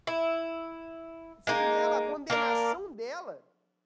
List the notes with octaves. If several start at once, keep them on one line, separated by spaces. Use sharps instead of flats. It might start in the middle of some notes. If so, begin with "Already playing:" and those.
E4
G#3 A#3 D#4
A#3 D4 A#4